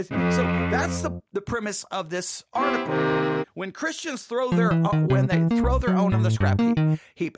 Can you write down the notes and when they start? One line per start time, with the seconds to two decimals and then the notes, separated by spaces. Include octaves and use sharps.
0.13 F2
2.56 B3 C4 E4 G4
2.88 C3 D#3 A#3 C4
4.52 F3
4.71 E3
4.93 D#3
5.10 C3
5.32 E3
5.51 A#3
5.64 C2
5.87 F#3
6.12 A2
6.40 G2
6.59 A#3
6.77 D#3